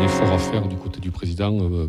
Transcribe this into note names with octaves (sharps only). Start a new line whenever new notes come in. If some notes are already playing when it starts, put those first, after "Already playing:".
Already playing: F#2 C#3 F#3 C4 D#4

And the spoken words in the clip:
effort à faire du côté du président